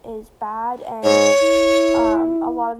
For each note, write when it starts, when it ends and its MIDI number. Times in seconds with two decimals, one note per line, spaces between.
1.03 1.30 44
1.03 2.12 73
1.42 2.70 64